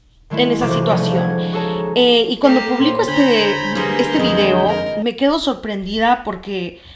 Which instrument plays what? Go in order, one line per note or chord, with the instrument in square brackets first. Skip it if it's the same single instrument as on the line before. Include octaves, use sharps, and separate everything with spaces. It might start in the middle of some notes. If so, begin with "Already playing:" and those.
[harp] D#3 G#3 A3 E4
F1 C#2 E3 F#4 C5 D6
F3 G3 A3 C#4 D#4 B4
F#5 G#6
F#4 G#4 A4 C#5 A5 A#5
[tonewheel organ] A3 [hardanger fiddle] A#3 G4
[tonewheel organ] A#2 [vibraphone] C5 C#5 C6
[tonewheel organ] D3 G#5 G6 [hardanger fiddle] A#5 B5
[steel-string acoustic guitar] G3 G#3 [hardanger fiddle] A#3 B4
[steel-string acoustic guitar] F2 G#3 [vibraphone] D#5
[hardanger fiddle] A#4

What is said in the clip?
en esa situación. Eh, y cuando publico este, este video, me quedo sorprendida porque